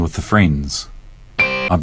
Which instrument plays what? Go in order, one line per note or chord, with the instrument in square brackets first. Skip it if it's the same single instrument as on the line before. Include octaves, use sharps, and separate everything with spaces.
[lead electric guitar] G3 C5 [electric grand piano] D7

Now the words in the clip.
with the friends. I've